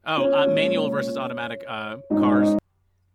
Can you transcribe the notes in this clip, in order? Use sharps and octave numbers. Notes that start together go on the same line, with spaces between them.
C#4 C#5
A#2 G#3 C#4
G#2 G#3 C#4 D#4
D#4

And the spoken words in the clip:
Oh, uh, manual versus automatic uh, cars.